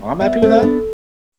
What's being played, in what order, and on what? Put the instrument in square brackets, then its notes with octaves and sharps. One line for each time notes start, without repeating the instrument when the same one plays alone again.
[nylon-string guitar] B3 [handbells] E5
[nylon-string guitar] A3 C4 [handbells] A4
[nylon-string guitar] B3 D4 [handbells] A4